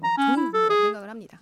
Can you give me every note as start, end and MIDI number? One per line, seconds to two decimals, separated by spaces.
0.04 0.13 82
0.18 0.37 61
0.37 0.48 64
0.54 0.68 69
0.70 0.89 68